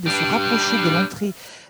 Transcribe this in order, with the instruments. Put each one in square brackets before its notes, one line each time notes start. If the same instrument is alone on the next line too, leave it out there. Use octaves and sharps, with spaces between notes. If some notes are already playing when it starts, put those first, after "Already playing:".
[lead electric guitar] G3 D4